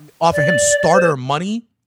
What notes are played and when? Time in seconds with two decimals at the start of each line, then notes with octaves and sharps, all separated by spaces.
0.32 D5
0.92 C5